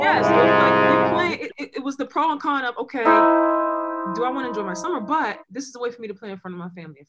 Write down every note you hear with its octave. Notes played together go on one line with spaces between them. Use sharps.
C2 F2 G#2
D#4 E4 C5 G#5